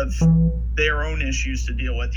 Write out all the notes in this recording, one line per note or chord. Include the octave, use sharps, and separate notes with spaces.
E3